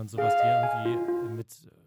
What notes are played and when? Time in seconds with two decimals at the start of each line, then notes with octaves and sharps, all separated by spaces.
0.18 G#4 F5
0.40 D#5
0.63 G#5
0.85 F4
1.08 F4